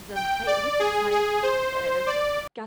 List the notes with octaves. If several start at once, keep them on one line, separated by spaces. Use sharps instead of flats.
G5
D5
G#4
G#4
C5
D5